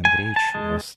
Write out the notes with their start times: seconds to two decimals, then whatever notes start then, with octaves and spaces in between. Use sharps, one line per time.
0.05 G#5
0.36 A5
0.54 G#3